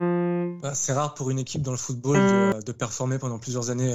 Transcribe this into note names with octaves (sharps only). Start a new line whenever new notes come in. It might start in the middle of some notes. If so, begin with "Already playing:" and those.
Already playing: F3
G3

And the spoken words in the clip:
Bah, C'est rare pour une équipe dans le football de, de performer pendant plusieurs années